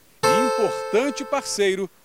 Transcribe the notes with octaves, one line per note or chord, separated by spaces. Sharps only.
A4 C5